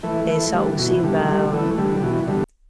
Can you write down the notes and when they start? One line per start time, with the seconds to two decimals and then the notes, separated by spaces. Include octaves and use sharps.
0.03 E3 A3
0.29 E3 A3
0.53 D3 G3
0.78 B2 E3
0.93 E3
1.03 D3 G3
1.19 A3
1.28 D3 G3
1.53 E3 A3
1.78 D3 G3
1.97 G3
2.03 B2 E3
2.28 D3 G3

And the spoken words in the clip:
Et ça aussi va